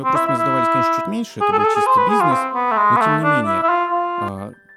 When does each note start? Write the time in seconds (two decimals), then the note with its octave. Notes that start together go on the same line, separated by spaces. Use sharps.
0.04 C4
0.15 E4
0.27 E4
0.38 E4
1.41 G#4
1.52 A4
1.59 G#4
1.64 A4
1.75 G#4
1.86 C5
1.97 B4
2.09 G#4
2.21 F4
2.32 C4
2.54 B3
2.71 A3
2.78 G#3
2.96 B3
3.00 A3
3.23 D4
3.46 E4
3.63 E4
3.69 F4
3.92 F4